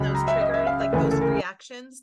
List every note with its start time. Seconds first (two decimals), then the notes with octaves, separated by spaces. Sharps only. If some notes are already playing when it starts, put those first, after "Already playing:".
Already playing: C#2 C#3 F#3
0.15 A#5
0.28 E5
0.41 D#5
0.54 E5
0.67 F5
0.80 E5
0.93 D2 C#3 E3 A3 B4
1.02 A#4
1.11 A4
1.21 A#4